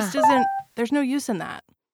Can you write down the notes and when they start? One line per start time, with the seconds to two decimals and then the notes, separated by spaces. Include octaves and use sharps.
0.17 D#5
0.24 A5
0.30 B5
0.36 G5